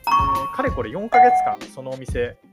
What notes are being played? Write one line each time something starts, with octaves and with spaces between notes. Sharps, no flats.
A#5 C#6
D#5 F#5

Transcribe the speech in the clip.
う、えー、かれこれ4ヶ月間そのお店